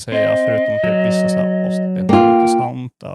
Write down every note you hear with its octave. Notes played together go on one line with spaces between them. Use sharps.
C4 D#5
F#3
A#3 F4 G5